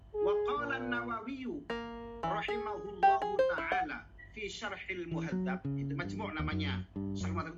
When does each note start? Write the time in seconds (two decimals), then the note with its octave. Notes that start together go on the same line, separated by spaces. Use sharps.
0.14 G#4
0.56 A#2
1.70 A#3
2.23 E3
2.48 G#4
3.03 G4
3.22 G#4
3.39 C5
3.58 E4
3.72 F#5
5.11 E3
5.32 F#3
5.65 C#3
6.04 G2
6.39 D#2
6.52 F#2
6.96 G2
7.21 F#2